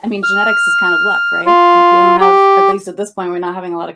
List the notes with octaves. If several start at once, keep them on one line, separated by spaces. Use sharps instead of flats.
F6
F4
G4